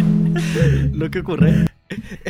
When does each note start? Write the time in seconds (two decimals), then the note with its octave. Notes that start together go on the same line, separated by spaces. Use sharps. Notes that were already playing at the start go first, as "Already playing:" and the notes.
Already playing: E3 G#3
0.59 C#2 C#3
1.40 C#2 C#3 E3 G#3